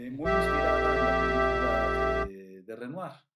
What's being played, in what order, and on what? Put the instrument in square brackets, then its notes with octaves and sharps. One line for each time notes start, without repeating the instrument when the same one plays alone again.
[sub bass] A#1 [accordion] F2 G4 E5